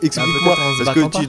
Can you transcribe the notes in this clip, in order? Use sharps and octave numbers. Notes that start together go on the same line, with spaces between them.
C#6 D#6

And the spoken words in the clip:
Explique-moi. peut-être en se Parce que battant tu- pas.